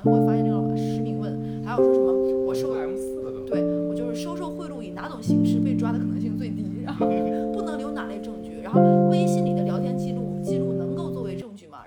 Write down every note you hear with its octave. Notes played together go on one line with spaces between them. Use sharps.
C3 A3 D4 A4 F5
C4 G4 C5
F3 D4 A4 D5
A2 F3 A3 D4
A3 D4 A4 C5 F5
D3 G3 F4 C5 F5
C3 F3 C4 G4 D5